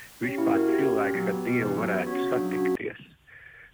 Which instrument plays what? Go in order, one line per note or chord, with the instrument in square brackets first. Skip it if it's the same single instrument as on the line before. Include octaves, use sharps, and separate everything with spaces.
[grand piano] C#4 [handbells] G4
[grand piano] A#2 [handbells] E4
[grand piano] A#3 [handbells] F#4 A#4
[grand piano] A#2 [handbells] G4
[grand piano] C#4
A#2
F#3
B3
B2
E2
F#3
B3
[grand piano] C#4 [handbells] F#4
[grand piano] C#3
[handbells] D4
[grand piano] F#3
[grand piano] C#3 [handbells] F#4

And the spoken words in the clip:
vispār cilvēks ar dievu varētu satikties.